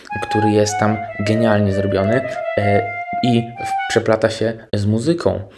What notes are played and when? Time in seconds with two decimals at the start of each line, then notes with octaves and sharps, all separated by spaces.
0.10 G#5
0.29 G#5
0.67 F#5
0.87 F5
1.06 E5
1.25 D#5
1.63 D5
1.96 F5
2.03 E5
2.22 D#5
2.34 F5
2.42 E5
2.60 F5
3.56 G5
3.76 F#5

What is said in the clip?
który jest tam genialnie zrobiony e, i przeplata się z muzyką